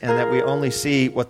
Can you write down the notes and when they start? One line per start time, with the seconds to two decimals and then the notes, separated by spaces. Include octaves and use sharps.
0.07 F4 G#4 A#4 F5